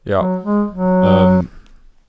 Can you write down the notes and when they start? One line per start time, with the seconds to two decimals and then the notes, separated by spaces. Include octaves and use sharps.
0.17 F#3
0.44 G#3
0.71 F#3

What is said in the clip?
Ja. Ähm,